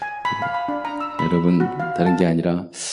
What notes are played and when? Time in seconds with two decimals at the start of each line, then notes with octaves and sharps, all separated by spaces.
0.02 G#5
0.25 B5
0.42 F5
0.54 B5
0.68 D4
0.85 A#5
1.01 E6
1.19 B5
1.60 F#4
1.80 F5
2.06 A5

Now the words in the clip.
여러분 다른 게 아니라